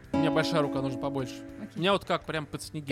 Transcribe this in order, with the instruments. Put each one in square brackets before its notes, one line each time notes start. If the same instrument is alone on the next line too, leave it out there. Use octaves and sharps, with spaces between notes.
[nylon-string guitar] C#4 E4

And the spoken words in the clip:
У меня большая рука, нужно побольше. Окей. У меня вот как прям под снеги.